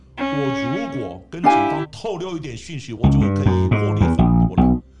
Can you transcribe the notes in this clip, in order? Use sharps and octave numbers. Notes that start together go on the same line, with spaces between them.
C#4
D4 E4 G4 F5 G#5
C#2
G2
F#2
G#2
E2
A#1
B1